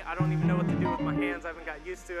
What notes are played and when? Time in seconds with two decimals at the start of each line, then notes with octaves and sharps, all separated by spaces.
0.20 D#3
0.43 E3 F#3 G#3
0.69 F2 G#2 D3 E3 C#4 D4
0.85 C4 D4 D#5 A#5 B5
0.99 D#2 D4 C#5
1.16 D4 G#4